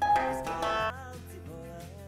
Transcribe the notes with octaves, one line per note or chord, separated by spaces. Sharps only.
G#5
C3
E3
A3